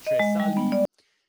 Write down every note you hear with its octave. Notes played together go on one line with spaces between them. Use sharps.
D#5
G#3
G3
B3
D5